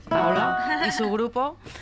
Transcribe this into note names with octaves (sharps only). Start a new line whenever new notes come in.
E4
F#4
E4
D#5
F#4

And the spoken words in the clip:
Paula, y su grupo.